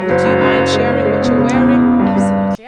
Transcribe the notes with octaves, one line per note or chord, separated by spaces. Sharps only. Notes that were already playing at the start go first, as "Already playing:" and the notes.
Already playing: F#3
F#1
F#2
F#2
F#1
G#3
C#4
G#3
B2
C#3
E2
E2
C#3
G2
G2